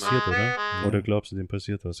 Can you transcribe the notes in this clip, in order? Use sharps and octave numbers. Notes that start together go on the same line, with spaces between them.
G#3
B3
G#3